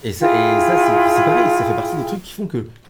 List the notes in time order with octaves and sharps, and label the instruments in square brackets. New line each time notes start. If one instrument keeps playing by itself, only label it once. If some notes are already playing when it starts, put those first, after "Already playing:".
[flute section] E4 F4 G#4 G5